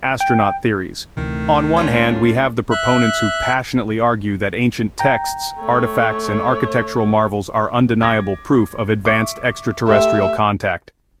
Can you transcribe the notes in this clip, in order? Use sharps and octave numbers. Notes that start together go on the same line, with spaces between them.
G5
D2 C3 D#3 E3 A3
C#4 D4 F4
E5 F#6
G5 A#5
A3 C#5
D6 G#6 A#6
E5 C#6 D6
A3 G4 E5 C6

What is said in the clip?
astronaut theories. On one hand, we have the proponents who passionately argue that ancient texts, artifacts, and architectural marvels are undeniable proof of advanced extraterrestrial contact.